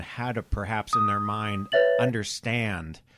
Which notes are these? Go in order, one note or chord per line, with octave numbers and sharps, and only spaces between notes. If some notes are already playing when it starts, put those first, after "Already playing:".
D#6
B4 C#5 E5 A6 F#7